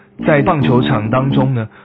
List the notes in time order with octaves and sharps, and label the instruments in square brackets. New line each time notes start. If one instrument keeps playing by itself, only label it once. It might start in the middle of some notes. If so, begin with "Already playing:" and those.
[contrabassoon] A#1
G#2
D#2
D2
A#1
C#2